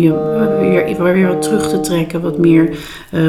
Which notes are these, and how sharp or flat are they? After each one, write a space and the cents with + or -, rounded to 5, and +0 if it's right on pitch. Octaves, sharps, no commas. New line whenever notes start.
D#3 -15
D#3 -25
D3 +5